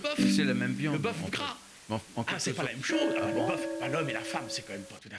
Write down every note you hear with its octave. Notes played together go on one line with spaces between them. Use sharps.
G3 B3 D4
E4 C#5 D5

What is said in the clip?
bœuf. Mais c'est la même viande. Le bœuf gras. En- en Ah, c'est pas la même chose. Ah, Ah bah, le bah, l'homme et la femme, c'est quand même pas tout à